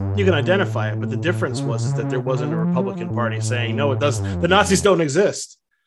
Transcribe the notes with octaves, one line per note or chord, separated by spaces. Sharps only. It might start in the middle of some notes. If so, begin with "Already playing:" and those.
Already playing: G2
A2
A#2
A2
A2
A#2
C#3
A#2
C#3
C#3
C#3
D3
E3
F3
G3
F3
A2
A2
G2
F2
F2
F2
E2